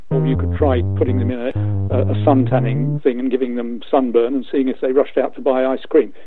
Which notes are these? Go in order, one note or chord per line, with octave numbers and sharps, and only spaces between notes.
D#3
F2
F2
G2
G2
G#2
G2
G2
G#2
A#2
C3
D3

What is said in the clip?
or you could try putting them in a, a sun tanning thing and giving them sunburn and seeing if they rushed out to buy ice cream.